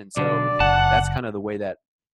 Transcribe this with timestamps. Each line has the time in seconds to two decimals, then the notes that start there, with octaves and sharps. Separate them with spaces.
0.17 B1 D3 D5
0.60 F#1 F#5 A5